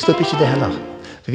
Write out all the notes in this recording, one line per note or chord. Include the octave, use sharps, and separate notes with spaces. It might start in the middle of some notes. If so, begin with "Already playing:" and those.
E4
F4
G4
A4
D3 F3 A#3 A#4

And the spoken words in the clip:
stopper ikke det heller. For